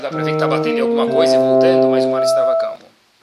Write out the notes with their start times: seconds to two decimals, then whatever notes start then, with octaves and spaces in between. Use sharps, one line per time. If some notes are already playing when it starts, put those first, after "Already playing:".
0.12 D#3 E6
0.65 A#3
1.08 C3 G4 E5
2.13 E5 E6